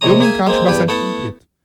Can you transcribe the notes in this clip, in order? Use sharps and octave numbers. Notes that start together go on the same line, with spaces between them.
A#1 C3 G#3 C#4 A#5 D#6
A#3 G#4 E5 G#5
G#3 A#3 C4
E2 G2 E4 G4 B4
A3 B3 E4 F#5 A5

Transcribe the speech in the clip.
eu me encaixo bastante com o preto.